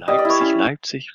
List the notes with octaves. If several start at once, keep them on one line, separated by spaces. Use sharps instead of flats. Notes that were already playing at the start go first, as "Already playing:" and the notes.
G3 D#5
D5
E4 C#5
C#4